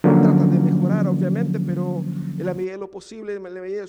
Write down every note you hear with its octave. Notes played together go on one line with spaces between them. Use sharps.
D3 F3 F#3 A#3 C#4